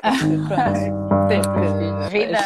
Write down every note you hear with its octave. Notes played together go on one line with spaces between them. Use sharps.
G#1
G2
G2
G2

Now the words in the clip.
Porque, pronto, porque vida.